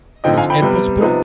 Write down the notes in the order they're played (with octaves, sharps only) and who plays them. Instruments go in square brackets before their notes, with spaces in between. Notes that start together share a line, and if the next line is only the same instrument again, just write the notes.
[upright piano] D3 F3 C4 D#4 D#5 G5
F5 G#5
G5 B5
C3 G3 B3
C3 F3 B3 D#4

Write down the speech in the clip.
los AirPods Pro.